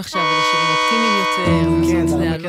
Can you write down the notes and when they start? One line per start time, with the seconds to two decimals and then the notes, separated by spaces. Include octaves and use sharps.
0.15 D#4 B4 C#6
1.45 E2 F3 E4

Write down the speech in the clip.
עכשיו, אלה שירים אופטימיים יותר, לנסות כן, זה הרבה להעלות.